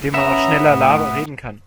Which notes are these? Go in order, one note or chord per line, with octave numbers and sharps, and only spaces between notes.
B3 C#4 E5 A#5
A2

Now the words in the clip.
Dem man auch schneller reden kann.